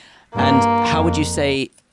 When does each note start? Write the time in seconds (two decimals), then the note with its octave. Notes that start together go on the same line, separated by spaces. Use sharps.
0.35 G2 A#3
0.88 F2